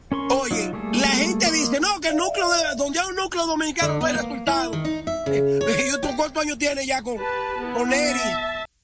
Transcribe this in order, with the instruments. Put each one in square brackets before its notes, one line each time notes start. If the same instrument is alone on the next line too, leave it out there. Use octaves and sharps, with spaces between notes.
[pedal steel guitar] C#4 A#4 C6 C#6
F#3 D#4 F4
G3 A3 A#3 G#4 A4
A#3 D#5 C6
[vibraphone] D5 E5 F5
[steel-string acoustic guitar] D3
B3
A#3
E4
D#3
D#4
E5
C#3
C#5
G4
[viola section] G4 B4 A5
B3 E4
E5 A5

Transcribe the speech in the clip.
oye, la gente dice, no, que el núcleo de, donde hay un núcleo dominicano no hay resultado. Eh, Houston, ¿cuántos años tiene ya con, con Eris,